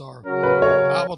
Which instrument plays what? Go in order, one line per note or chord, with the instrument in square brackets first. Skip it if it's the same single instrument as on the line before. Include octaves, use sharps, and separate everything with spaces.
[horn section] C#3 F#3 C#4 F#4 A#4
[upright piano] B4
C#5